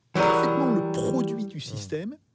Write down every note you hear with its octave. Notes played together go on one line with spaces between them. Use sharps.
E3 F#3 G3 G#4 A#4